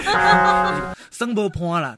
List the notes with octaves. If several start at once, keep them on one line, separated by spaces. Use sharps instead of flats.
F#3 G#4 C5 F5